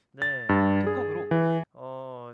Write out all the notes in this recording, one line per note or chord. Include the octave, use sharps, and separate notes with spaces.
A6
G2
G#4
E3